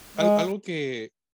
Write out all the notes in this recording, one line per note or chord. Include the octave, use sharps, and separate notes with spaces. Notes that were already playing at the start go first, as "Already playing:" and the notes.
G#3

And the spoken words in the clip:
algo que,